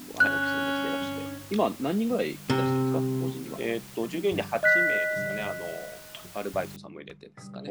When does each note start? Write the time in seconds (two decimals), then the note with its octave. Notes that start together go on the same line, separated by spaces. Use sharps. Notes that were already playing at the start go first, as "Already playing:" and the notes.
0.20 C#4 F#6
2.50 C3
4.63 D#5 F#6 B6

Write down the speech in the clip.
はい、オフィスをお持ちでいらして、今、何人ぐらいいらっしゃるんですか、法人には？えっと、従業員で8名ですかね、あの、アルバイトさんも入れてですかね。